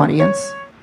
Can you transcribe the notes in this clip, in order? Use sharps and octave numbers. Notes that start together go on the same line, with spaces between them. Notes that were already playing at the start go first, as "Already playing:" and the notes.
C#5